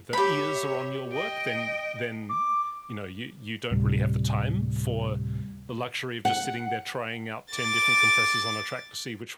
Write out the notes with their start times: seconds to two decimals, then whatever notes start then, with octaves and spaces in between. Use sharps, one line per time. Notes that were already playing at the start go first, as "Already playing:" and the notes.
0.13 G4 C#5 E5 B5
1.13 D#5 G5
2.29 D6
3.71 D2 A2 C3 G3
6.25 F#5
7.54 D6 A6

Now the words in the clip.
the ears are on your work, then then you know you you don't really have the time for the luxury of just sitting there trying out ten different compressors on a track to see which